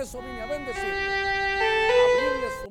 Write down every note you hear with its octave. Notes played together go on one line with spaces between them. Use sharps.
F#4
G4
A4
B4
C5